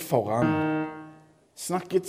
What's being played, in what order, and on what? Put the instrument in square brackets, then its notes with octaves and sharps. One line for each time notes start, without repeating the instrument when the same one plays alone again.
[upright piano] D#3